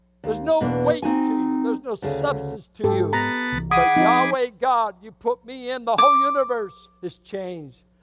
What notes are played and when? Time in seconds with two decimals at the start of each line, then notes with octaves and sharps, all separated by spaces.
0.24 D#2
0.60 E2 B2 E3 A#3 D4
1.02 C4 D#4 F#4 G#5
2.02 D2 C#3 G#4
2.84 G#2 G4 A4
3.13 B3 A5 A#5
3.52 C2 E3
3.71 G#4 F#5 B5 D6 D#6
3.96 F3 C4 D#4
5.98 D6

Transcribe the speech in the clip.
There's no weight to you, there's no substance to you. But Yahweh God, you put me in, the whole universe is changed.